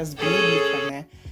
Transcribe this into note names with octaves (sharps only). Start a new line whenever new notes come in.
C#4 G#4 A4